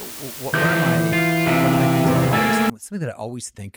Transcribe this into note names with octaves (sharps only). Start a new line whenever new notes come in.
E2 E3 F3 D6 G6
F4
B1 C3
G#1 E2
A3 A#3 G#5 E6 G#6 A6